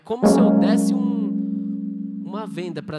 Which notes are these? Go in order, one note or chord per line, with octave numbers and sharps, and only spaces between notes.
F#3 G#3 A#3 C#4